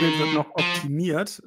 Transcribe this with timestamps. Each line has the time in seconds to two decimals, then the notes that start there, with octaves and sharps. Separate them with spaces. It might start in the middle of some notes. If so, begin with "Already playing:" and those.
Already playing: D#3
0.59 F3